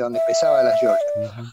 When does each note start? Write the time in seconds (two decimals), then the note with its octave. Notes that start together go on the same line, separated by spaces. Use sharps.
0.14 E5
1.01 D5